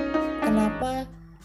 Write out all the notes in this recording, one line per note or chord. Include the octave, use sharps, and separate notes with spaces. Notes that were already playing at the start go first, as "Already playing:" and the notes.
Already playing: C#4 D#4
D#4
D4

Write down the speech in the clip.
kenapa